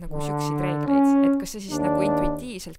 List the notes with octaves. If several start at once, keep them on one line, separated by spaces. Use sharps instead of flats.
D3
C#4
D#2 D4